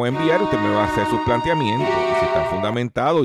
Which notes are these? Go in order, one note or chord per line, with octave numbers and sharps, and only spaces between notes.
D#4 F#4 A#5
F#4 G4 E5